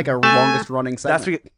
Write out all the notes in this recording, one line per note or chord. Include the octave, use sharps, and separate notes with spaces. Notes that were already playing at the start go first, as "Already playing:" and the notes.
A3 G#5 A5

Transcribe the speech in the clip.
like our longest running That's segment.